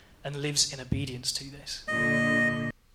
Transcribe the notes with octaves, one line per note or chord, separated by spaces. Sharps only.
A#2 D3 D#5